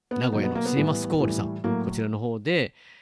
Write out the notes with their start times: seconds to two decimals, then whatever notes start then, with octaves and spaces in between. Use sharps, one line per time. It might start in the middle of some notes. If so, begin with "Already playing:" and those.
0.11 B3
0.32 B2 F#3 D#4
0.43 B3
0.55 A#3
0.65 B3
0.76 A2 E3 G3
1.20 A2 E3 G3
1.64 A2 F#3 A#3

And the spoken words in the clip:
名古屋のシネマスコーレさん。こちらの方で、